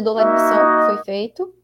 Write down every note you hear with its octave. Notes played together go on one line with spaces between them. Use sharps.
A#3 D#4 F#4 E5
D#5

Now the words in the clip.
dolarização que foi feito,